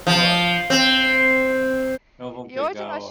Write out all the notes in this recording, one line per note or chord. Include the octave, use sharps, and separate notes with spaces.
F3
C4